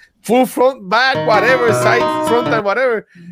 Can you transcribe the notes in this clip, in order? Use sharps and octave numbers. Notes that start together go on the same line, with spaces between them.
D#3
F#4
E4
B2
C5
D#4
E4
D3